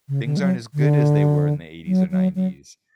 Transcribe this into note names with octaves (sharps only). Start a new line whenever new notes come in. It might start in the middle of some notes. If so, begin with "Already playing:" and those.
C#3
D3
G#3
F#3
D3
F#3
F#3
F#3